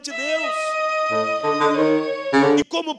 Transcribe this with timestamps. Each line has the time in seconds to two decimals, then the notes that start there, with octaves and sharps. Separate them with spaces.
0.12 E5
0.44 D#5
1.11 A2
1.43 D3 D#5
1.60 D3
1.77 D#3 C#5
2.33 C#3
2.42 D3